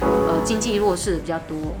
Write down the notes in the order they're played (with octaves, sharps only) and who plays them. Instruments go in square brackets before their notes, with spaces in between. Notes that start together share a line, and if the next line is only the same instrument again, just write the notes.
[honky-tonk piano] A2 F#3 C#4 E4 [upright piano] G#4 B4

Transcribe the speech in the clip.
呃，经济弱势的比较多，